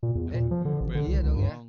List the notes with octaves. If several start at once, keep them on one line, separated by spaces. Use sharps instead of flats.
A#2
E2
A#2
F3
D3
A1
D3
C2
C#2
G2